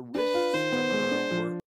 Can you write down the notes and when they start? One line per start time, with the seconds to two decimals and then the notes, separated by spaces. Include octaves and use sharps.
0.15 D4 B4
0.34 F4
0.53 D#3 C5
0.72 B3
0.92 G#3
1.11 D4
1.31 F3